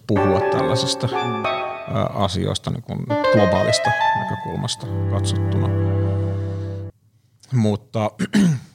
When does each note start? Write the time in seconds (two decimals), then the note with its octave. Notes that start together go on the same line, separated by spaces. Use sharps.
0.16 D4 F#4 G4 C#5 G#5 A5
0.41 G4 G#5 A5
0.58 C#4 C5 C#6
1.12 F#4 G#4 F#5 G#5 A5 D6
1.44 D#5 E5 G5 C#6 D#6
3.10 D4
3.24 C5
3.37 D#5
3.55 D#5
3.68 E5
3.85 G#5
4.00 A5
4.80 G2 E3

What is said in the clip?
puhua tällaisista mm. asioista niin kuin nyt globaalista mm. näkökulmasta katsottuna. Mutta,